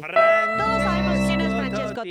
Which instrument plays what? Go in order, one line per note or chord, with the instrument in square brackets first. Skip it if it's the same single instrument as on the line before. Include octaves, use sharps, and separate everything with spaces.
[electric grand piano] E5
[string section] C2 E6